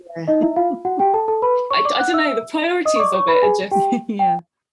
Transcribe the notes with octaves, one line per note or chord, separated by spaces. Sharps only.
D#4 D#5
E4 E5
F4 F5
F#4 F#5
G4 G5
A4 A5
A4 A5
B4 B5
C#5 C#6
D5 D6
F#5 F#6
E5 E6
D#5 D#6
C#6
D5 D6
C#5 C#6
B4 B5
G#4 G#5
G4 G5
G5